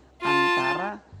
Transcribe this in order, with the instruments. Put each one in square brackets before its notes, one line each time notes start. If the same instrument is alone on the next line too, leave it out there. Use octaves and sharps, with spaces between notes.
[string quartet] F4 A5